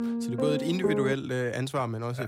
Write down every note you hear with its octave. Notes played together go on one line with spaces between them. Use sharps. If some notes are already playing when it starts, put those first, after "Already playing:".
Already playing: A#3
C4
G#3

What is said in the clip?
så det er både et individuelt øh, ansvar, men også ja.